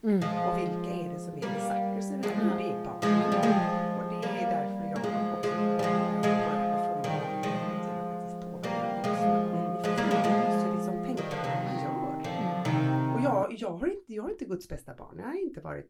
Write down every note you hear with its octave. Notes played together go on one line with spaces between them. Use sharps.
F3 G#3
G3 A#3
F3 G#3
F3 G#3
G3
F3 G#3
G3 A#3
A#3
F3 G#3
F3 G#3
G3
F3 G#3
F3 G#3
D#3 G3
F3 G#3
G3 A#3
F3 G#3
F3 G#3
G3 A#3
F3 G#3
F3 G#3
D#3 G3
D3 F3
C3 D#3
D3 F3
C3 D#3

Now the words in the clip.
Mm. Och vilka är det som är the suckers i det här? Ja. Det är barnen. Mm. Och det är därför jag också valde att gå över från barndelen till att faktiskt påverka de vuxna. Mm. Ni, fan, man måste ju liksom tänka på vad man gör. Mm. Och jag, jag, har inte, jag har inte Guds bästa barn, jag har inte varit